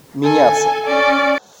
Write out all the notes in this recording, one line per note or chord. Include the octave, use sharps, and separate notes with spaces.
A4 G#5
C#4 D5